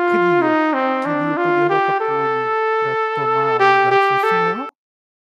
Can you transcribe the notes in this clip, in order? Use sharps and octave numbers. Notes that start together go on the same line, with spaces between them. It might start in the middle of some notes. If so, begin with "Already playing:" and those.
Already playing: F4
D#4
C4
D4
F4
G4
A4
G4
G4
A4